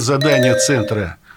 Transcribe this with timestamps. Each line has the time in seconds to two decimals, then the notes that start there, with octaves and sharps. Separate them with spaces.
0.21 D#5
0.32 D5
0.43 C5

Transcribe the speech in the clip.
задания центра